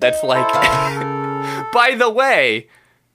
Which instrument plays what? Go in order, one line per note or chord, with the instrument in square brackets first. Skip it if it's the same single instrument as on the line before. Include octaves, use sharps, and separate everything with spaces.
[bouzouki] D#4
[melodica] E4 A4 C5
[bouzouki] D3 B4 F5
C#3 A#4
[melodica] A4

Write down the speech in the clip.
That's like, by the way,